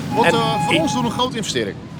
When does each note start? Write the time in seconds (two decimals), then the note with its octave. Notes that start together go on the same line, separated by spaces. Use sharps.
0.11 G#5
0.24 A5
0.37 G#5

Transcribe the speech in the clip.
Want En- eh, voor ons doen we een grote investering.